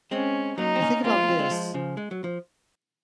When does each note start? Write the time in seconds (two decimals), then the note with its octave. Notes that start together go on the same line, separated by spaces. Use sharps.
0.11 G#3 C4 C#4
0.58 F#3 A#3 D#4
0.76 C4
0.82 A#3 C#4
1.04 G#3 C4 F4
1.10 A#3
1.16 F3 G#3
1.23 A#3
1.28 G#3 C4
1.39 G#3 C4
1.51 F3 G#3
1.74 C#3 F3
1.97 G#3
2.11 F#3
2.24 F3